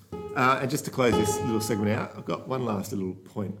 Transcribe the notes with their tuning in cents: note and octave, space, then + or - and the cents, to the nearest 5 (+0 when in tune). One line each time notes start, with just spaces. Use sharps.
G#4 +15
G#4 +25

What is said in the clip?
Uh, and just to close this little segment out, I've got one last little point